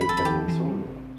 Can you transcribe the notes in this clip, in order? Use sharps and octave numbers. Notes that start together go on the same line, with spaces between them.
B5
A4
B5
G4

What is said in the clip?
el permiso, lo